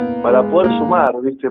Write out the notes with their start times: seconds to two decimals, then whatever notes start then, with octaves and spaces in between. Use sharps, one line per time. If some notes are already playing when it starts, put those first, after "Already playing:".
Already playing: A#3 B3
0.28 G#3
0.64 A#3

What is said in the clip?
para poder sumar, ¿viste?